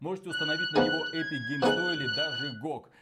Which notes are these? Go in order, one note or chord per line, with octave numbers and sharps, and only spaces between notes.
F#6
F3 B3 D#4 G#4 F#6
G#6
F3 B3 D#4 G#4 F#6
F#6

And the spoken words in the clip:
Можете установить на него Epic Game Store или даже GOG.